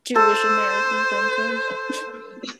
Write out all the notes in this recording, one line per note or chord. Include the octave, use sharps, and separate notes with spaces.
A4 C5